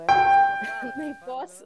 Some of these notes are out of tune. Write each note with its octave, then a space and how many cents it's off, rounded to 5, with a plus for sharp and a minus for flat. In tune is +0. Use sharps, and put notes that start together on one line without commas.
G5 +15